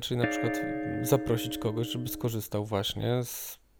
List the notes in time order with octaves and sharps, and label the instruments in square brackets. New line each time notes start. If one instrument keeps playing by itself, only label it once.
[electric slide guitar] D#4 G#4 C#5 D5 F5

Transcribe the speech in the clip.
Czyli na przykład zaprosić kogoś, żeby skorzystał właśnie z,